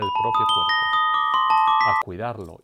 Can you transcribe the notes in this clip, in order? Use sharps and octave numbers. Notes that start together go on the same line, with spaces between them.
B5
A5
D#6
G7
A#6
D#6
D6
C6
A5
D6
B6